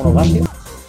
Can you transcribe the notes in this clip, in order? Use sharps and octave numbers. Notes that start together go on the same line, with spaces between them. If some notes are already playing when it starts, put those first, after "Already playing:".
E2 E3
F3
E3